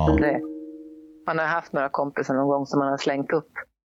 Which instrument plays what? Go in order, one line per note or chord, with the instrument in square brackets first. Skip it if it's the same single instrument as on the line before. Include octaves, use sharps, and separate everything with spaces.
[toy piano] D#4 E4 A#4 C#5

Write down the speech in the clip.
Ja. Det, man har haft några kompisar någon gång som man har slängt upp.